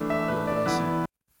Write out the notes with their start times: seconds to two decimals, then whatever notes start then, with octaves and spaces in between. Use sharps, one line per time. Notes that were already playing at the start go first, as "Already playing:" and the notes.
Already playing: E3 A3 D4
0.10 E5
0.28 B4
0.47 D5
0.66 E3 B3 E4 B4